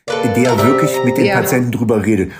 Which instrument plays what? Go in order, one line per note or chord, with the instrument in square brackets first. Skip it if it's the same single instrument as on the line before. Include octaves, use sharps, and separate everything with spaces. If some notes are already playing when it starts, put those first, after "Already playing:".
[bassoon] A#3 [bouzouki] A4 B4 D5
[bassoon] B2 [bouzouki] A3 A#5
[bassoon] C3 [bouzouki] G3 E5
[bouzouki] A#5